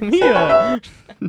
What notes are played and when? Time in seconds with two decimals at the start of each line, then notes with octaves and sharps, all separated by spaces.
0.21 B4
0.35 C#5
0.49 E5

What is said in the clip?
me, uh,